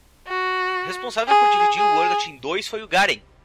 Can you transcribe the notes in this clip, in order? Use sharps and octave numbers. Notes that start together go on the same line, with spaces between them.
F#4
G#4
G#4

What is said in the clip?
responsável por dividir o Urgot em dois foi o Garen.